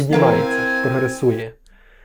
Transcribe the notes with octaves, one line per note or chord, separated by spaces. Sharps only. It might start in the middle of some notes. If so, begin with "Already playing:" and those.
C4 E4 A#4 F5 G#5